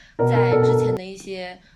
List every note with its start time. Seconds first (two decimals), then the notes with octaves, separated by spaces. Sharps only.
0.19 B2 A#4
0.35 A#4
0.51 B2 A4
0.62 A4
0.68 A#4